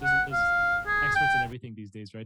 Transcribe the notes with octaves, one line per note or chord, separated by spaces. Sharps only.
F#5
F5
G#4
G5